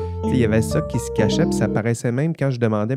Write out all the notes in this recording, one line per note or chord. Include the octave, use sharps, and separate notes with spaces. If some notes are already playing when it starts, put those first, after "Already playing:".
Already playing: F2 A4
D#3 A3 A4
C2 D5
A#4
C3 G3 A4
D#4
F4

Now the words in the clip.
il y avait ça qui se cachait, puis ça paraissait même quand je demandais à